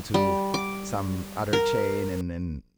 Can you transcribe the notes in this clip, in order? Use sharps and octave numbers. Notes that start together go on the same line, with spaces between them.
G3
D6
A#4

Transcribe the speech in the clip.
to some other chain and, and